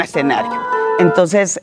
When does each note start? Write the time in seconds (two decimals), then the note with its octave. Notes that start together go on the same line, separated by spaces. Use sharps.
0.14 A#3
0.37 B5
0.51 B4
0.72 A4
0.98 F5